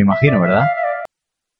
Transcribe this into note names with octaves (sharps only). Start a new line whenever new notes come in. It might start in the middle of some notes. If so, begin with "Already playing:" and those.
E5
D5
E5
F5
E5
D5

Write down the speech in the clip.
imagino, verdad?